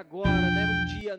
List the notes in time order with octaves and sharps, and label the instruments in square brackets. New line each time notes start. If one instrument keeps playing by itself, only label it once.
[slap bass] B1 E2 D4 [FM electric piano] F3 [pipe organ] G5